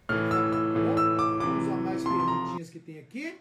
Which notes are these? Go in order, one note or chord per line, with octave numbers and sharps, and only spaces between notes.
A2 E3 F6
E6
E6
A2 E3
E6
D6
C3 E3 D6
C3 F3 C6
C6
A#5